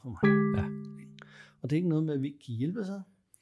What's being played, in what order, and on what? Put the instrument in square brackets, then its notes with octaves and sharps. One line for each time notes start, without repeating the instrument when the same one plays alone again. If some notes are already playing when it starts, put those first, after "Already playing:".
[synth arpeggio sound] D3 G#3 G4 D6 G#6 B6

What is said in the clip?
for mig. Og det er ikke noget med, at vi ikke kan hjælpe sig.